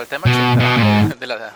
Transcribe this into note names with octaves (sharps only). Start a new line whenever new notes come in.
B2
B2
A#2
G#2